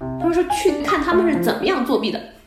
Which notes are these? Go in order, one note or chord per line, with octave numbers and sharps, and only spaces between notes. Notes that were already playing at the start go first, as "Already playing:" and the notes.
C3
F5
G#5
D4
D#6
A3
F3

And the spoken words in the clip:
他们说去看他们是怎么样作弊的，